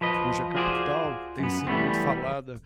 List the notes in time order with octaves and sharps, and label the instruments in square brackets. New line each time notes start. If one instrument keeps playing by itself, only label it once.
[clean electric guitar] F3 B4 D#5
F4 F#4 G#4 C5 D5
F#2 B3
E3 G3 A3 B3 C4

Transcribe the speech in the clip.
cuja capital tem sido muito falada